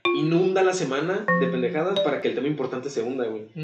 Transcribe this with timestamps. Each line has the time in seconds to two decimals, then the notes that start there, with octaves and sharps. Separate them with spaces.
0.05 F4
1.28 F3
1.96 D5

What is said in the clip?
inunda la semana de pendejadas para que el tema importante se hunda, güey.